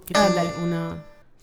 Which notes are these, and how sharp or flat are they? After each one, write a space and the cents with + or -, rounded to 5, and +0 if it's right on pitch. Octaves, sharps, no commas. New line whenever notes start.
D4 +10